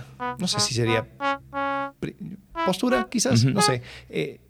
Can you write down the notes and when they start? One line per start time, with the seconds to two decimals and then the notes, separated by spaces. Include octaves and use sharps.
0.20 B3
0.53 G#3
0.87 B3
1.21 C#4
1.55 C#4
2.57 E4
2.90 F#4
3.58 G#4